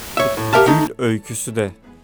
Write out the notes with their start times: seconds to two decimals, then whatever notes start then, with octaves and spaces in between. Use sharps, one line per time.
0.17 C#5 E5
0.37 A2
0.53 G4 A#4 E5 F5 A5
0.66 A3 D#4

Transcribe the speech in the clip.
Peki Gül öyküsü de